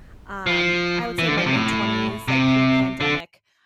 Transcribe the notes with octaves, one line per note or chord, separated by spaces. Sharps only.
F3
E3
D3
F3
C3
A2
C3
D3